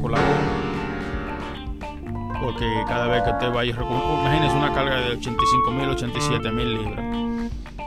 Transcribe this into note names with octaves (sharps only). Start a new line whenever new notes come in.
A#2 C#3 F#3 A#3 F#4 A4
B5
C5
A#5
A#4
D4
F3
F4
B4
C#4
E4
F4 A4
C#6
F4
D3
A4
A#3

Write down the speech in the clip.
con la goma. Porque cada vez que usted vaya a imagínese una carga de 85 mil, 87 mil libras.